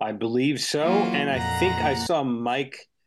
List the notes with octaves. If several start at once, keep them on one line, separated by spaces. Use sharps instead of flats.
E3 F#3 A#3 F4 F#4
F2 A#2 A#3 F#5 A#5 A#6